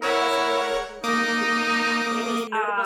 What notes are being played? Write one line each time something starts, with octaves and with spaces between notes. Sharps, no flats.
E4 A#4 C#5 F#5
A#3 D#4 D6 D#6